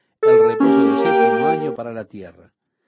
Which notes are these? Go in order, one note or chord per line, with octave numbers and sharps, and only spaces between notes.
A4
A#3 C#4 G4 A#4
G5